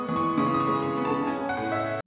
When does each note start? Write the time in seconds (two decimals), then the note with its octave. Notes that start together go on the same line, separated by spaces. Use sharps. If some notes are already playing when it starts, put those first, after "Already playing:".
Already playing: G#3 B3 C#6 D#6
0.09 E3
0.16 C#6
0.38 C#3 D#6
0.54 D#6
0.60 C#6
0.68 G#3
0.82 C#6
0.97 B3
1.05 A5
1.27 C#4 G#5
1.49 F#5
1.57 A2
1.72 E5